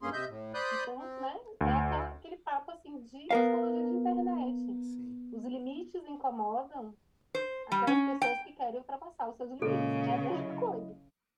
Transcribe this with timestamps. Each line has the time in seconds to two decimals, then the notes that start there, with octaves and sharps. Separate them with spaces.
0.02 G2 A#3 C#4 G#4 C6
0.13 C3 D#5 E5 G6
0.29 A2
0.54 C5 D5 B5 D#6 F#6 G6
0.98 C4
1.61 D2
3.31 B3 A#4 F5
7.35 C5
7.72 G3
7.87 C#4
8.22 G5
9.62 A#2 C#3 G#3 A#3 A4
10.32 F#3 E4 D#5